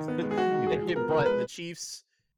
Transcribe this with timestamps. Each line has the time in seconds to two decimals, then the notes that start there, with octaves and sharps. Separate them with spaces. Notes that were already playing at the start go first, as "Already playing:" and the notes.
Already playing: D#3
0.08 B3
0.23 G#3
0.31 G#4
0.37 G#3 F#4
0.52 D#3
0.66 G#3 G#4
0.81 F3
0.96 B3 A#4
1.10 F3 A#4
1.26 G#3 B4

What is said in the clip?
but the Chiefs,